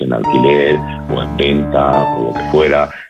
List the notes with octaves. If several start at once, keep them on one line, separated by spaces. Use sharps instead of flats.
D3 A#5
D2
D2
D3
D3 A5
D2 G#5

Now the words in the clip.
en alquiler o en venta o lo que fuera.